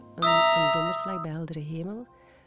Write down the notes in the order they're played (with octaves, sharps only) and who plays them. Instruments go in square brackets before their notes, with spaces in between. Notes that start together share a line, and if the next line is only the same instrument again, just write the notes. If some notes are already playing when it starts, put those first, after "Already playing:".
[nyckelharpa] E5 A#5 [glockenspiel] D#6 E6